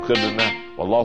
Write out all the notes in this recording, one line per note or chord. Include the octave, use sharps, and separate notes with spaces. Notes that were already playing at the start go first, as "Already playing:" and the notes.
Already playing: F4
C4
A#3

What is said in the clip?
خير للناس. والله